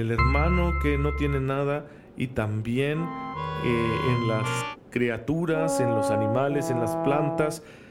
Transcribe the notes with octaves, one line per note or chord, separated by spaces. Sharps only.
C#2 C6 E6 C7
D#3 A3 C4 C6
E2 D#3 B4 C#5
C6
B2
A#2 F3 C#4 D4 A#4
C#4
E3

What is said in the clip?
el hermano que no tiene nada y también eh, en las criaturas, en los animales, en las plantas